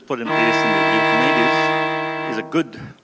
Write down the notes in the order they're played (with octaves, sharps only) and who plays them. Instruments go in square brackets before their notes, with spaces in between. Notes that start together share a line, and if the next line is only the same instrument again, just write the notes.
[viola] D#3 E4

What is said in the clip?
put in place in the late 90s, is a good